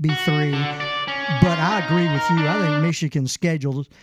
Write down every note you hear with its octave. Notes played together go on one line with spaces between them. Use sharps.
F#4
D3
D5
C#4
F4
D#4
A#4
D4